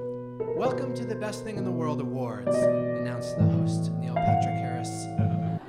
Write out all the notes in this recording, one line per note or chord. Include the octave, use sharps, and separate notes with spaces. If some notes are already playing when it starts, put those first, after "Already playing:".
Already playing: B2 B4
A4
A#4
B4
B2 C5
B2
B2 D5
D#5
D5
A2 E3
F5
A2 E3 F#5
A2 E3